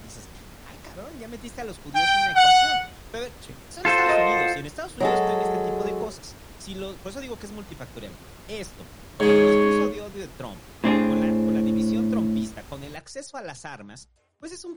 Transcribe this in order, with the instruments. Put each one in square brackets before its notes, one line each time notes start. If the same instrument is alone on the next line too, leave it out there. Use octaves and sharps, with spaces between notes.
[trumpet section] G5
F#5
[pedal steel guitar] F4 A4 C5
[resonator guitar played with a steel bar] F#4 A#4 D#5
[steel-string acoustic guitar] F#3 G#3 A4
[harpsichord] G#2 G#3 [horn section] C#5
[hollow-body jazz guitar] A2 C4 D4 G#4